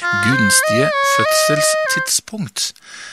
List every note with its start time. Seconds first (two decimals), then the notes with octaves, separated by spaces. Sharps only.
0.03 F4
0.33 C5
0.63 D#5
0.94 C#5
1.25 D#5
1.56 D#5
1.86 C5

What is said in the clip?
gunstige fødselstidspunkt.